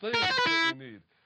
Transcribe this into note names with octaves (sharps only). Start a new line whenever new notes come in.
A#4
F#4
C5
B4
E4